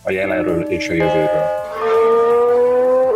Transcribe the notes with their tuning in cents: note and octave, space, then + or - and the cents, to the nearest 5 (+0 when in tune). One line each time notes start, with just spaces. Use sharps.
D#4 +0 D5 +0
C5 +0 D#5 -25 G#5 +0
F5 +0 D6 +40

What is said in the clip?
a jelenről és a jövőről.